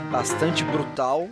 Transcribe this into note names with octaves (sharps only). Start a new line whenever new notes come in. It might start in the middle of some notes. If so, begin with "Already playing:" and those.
Already playing: D#3
G#2
G4
G#2 F4
E4
D#3
D#4
B2 D4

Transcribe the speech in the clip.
bastante brutal.